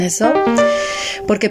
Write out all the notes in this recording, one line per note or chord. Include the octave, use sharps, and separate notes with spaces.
D#4
G4
A#3
D5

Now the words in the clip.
eso, porque